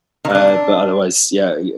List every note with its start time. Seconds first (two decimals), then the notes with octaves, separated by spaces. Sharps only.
0.25 D#3
0.30 D3
0.35 D4